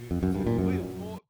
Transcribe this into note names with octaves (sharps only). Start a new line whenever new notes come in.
F2
F#2
G2
A#2
F#2